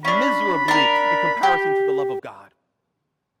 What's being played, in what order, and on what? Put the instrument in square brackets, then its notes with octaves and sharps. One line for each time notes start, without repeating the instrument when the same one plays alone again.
[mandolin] C#4 D4 [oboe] B5
[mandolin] D4 A#4
G4